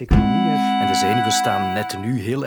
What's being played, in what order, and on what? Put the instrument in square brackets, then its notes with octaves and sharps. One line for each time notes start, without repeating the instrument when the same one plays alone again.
[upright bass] G#3 C4 [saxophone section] E4 F#5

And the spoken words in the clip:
economie. En de zenuwen staan net nu heel